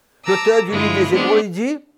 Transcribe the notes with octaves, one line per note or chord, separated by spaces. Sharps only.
A5 A#5 D6 E6
G2 D3 G#3 E4 F4
G#3 B3 C4 D4 G4